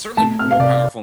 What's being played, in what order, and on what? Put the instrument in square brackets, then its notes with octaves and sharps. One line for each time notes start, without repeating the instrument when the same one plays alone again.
[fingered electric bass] A3 [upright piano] A5
[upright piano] F6
F5
[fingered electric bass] C3 [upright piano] D5